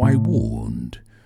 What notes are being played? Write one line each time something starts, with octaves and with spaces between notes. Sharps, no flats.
A2